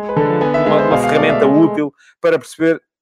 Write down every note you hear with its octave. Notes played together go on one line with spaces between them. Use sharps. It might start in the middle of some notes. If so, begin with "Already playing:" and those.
Already playing: G#3
B4
D3 A4
B3 G#5
E5
G#3 E5
C5
B2 F5
F5
A3 D5
E5
G#3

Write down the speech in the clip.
um, uma, uma ferramenta útil para perceber